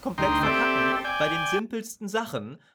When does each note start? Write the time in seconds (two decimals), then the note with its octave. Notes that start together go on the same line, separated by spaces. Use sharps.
0.18 D2 D#4 G5 A#5 C6
0.43 C4 G4 A4 D5 E5
1.04 D5 G5 G#5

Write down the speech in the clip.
komplett verkacken bei den simpelsten Sachen.